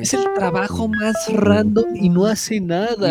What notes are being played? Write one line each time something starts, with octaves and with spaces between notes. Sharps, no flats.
G4
G4
B4
F2
G#6
E5
A4
G2
F4
F3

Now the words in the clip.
Es el trabajo más random y no hace nada.